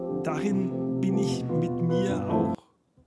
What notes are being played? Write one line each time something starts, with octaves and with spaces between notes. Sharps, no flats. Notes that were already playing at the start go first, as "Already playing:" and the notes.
Already playing: F3 C4 G4
D3
F3 C4 G4
C3
F3 A3 C4 G4
C3
F3 A3 C4 G4
B2
B3 F4 B4
B2
B3 F4 B4
G2
F3 A3 C4 E4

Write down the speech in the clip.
darin bin ich mit mir auch